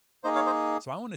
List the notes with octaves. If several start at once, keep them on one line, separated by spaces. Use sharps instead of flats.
A#3 D#4 G#4 C5 D#5
C#5 F5
C5 D#5